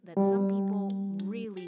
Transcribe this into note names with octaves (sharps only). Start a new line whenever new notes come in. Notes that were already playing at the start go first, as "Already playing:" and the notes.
G3